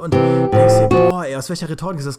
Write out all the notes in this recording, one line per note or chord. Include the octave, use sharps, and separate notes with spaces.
C3 E3 G4
A2 F3
A#2 F3 F#4